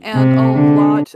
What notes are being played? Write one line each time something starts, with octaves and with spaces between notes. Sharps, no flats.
C3
D3